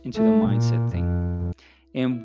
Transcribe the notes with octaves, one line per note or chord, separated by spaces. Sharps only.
A3
A#2
F2